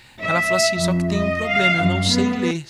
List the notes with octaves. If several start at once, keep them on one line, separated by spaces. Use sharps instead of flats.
E5
F2
D#5
F5
F#2
B3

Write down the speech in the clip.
Ela falou assim: só que tem um problema, eu não sei ler.